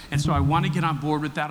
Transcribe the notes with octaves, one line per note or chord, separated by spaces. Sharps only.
D3
D#3
F2
D3
D3